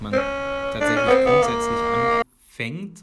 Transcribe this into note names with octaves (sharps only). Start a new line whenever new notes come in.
C4
C#4
D4
C#4
B3
C4
B3
A#3